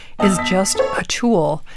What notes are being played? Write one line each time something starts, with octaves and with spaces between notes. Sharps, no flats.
G1 D#5 A5 D#6 E6
B6
A4 C#5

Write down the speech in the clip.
is just a tool.